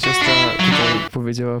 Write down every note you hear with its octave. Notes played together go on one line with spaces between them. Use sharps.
F#4
D4
E4
F#3
D3
E3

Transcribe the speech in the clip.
siostra tutaj powiedziała